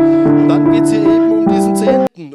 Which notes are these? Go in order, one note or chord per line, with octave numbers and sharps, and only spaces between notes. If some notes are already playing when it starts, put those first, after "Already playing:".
Already playing: D3 E4
D3
E4
E4
G3
C4